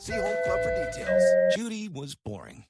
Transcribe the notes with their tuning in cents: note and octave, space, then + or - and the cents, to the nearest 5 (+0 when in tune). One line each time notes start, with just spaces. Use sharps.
B4 +30 E5 +20
F#3 +0 C5 +45 D#5 +0